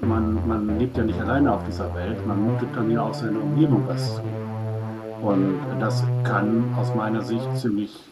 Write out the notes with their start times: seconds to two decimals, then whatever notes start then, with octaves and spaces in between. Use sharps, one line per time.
0.03 G2
0.16 E2
0.29 F2
0.43 E2
0.68 E2
0.95 F2
1.08 F2
2.14 G2
2.31 A2
2.48 B2
2.66 D3
3.71 C3
3.89 C3
4.07 A2
4.24 A2
5.30 C3
5.46 D3
5.63 C3
5.82 B2
7.39 C3